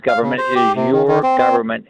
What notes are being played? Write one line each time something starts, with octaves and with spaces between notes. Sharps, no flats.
F5
C#3
C5
G4
C3
D#3
D#3
C4
C4